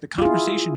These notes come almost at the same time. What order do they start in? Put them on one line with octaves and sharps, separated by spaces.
F4 G#4 E4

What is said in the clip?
the conversation